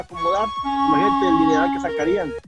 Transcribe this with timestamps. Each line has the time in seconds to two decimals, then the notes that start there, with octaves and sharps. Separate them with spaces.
0.15 C#6
0.65 C#4
1.88 A#4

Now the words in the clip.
acomodar. Imagínate el dineral que sacarían.